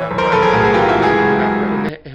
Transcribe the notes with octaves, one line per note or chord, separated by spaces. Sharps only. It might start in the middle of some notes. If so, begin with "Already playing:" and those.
Already playing: E3 C#5
B1
A#4 C5
B1 A4 B4
G#4 A#4
A2 F#4 G#4
F#4 G#4
E3 F4 G4
E4 F#4
C#2
F#4 G#4